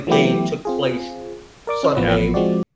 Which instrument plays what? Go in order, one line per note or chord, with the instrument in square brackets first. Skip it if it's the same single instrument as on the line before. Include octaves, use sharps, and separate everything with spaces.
[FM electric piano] E3 F#3 A3 B3 E4 G4
C4 F4 G#4
A#4 D5 D6
C#4
A1 E3 F3 B3 B4
F3 G#3 C4 F#4 D5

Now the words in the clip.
game took place Sunday yeah.